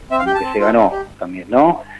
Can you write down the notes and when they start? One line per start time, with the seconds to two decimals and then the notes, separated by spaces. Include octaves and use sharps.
0.11 C4 E5
0.19 F5
0.26 G4 G5
0.35 A5
0.43 C4
0.59 F4 A4
0.75 C4
0.91 G4